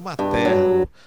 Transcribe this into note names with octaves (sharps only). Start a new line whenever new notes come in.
G2
F#3